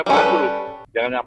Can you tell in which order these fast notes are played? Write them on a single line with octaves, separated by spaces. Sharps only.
G3 C#4 A4 B4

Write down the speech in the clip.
paham dulu Jangan